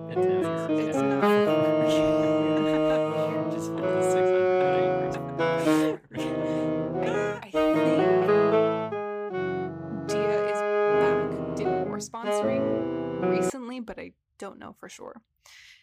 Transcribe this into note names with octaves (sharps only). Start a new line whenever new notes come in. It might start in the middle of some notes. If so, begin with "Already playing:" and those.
Already playing: A2 E3
F#3 F#4
E3 E4
D#3 D#4
C#3 C#4
G#3
A2 D#3 E3 D#4
A2 E3
F#3 F#4
E2 C#3 E3
E3 E4
D#3 D#4
E2 C3 D#3 E3 D#4
F#3 F#4
G#3 G#4
D#3 D#4
A2 D#3 E3 D#4
F#3 F#4
F#4
G#3 G#4
A3 A4
G#3 G#4
F#2 C#3 E3 F#3 F#4
G#3 G#4
E2 C3 D#3
F#3 F#4
G#3
G#3
E2 A2 C3 E3 A3
F#3